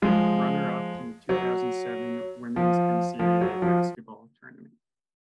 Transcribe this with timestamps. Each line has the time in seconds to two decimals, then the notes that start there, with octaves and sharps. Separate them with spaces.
0.02 F3 G#3
1.29 F#3
2.56 F3
3.19 F3
3.41 F#3
3.62 F3